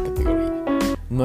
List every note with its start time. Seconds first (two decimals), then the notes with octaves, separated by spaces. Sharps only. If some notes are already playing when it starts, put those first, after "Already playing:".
Already playing: F#4
0.26 E4
0.67 C#4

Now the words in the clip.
categoría. No